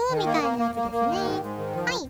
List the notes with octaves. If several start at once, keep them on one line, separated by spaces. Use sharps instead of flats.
D#3
A#3
A#3
A#3
A#3
A#3
D#3
G#2
G#2
D#3
F3